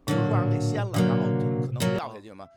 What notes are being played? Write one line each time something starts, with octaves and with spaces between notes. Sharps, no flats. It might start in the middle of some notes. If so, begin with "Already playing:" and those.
A#2 D3 F#3 A#3
A2
A#2
B2 D3 F#3 A#3
C3
C3
A#2 F#3 A#3